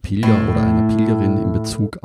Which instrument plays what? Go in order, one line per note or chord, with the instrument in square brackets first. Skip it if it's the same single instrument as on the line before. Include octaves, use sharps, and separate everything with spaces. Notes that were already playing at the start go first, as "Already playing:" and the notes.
[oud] A2